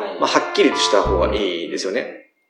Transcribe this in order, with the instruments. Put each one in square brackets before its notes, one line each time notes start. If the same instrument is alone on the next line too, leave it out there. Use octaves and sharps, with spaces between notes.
[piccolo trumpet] F4
[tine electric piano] A4 B5 D6
[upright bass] C2 C3